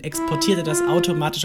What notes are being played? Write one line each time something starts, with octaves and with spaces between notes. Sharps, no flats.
E4
F4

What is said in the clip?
exportiert er das automatisch